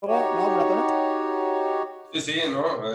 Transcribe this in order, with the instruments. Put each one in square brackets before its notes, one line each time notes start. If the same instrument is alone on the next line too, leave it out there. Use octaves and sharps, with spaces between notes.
[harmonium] D#4 F#4 G4 C#5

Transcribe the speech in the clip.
¿no, Muratona? Sí, sí, no.